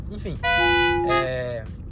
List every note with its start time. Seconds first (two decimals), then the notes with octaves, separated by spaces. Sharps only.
0.44 B4 F5
0.58 F4 G#5
1.10 G#4